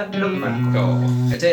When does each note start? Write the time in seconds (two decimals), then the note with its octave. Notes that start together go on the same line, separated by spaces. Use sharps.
0.14 G3
0.24 F#3
0.34 C#3
0.43 A#2
0.55 B2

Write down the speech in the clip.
los barcos. Oh. ¿Cachai?